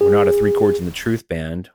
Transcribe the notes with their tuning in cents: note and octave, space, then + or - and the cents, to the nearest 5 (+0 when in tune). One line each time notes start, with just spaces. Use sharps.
G#4 -35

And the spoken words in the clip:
We're not a three chords in the truth band.